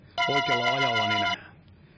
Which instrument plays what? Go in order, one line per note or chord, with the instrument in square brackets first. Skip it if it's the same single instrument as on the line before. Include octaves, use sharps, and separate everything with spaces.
[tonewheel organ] F5 B5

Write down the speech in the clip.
oikealla ajalla niin